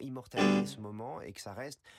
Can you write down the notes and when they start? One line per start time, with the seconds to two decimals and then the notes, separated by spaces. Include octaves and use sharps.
0.37 D2 D3 G3 B3